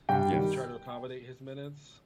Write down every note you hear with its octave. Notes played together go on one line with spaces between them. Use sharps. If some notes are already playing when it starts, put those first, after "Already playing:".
G2 G5
D#3 G3